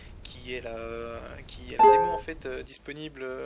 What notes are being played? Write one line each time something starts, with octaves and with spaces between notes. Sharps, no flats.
G#4 C5 A5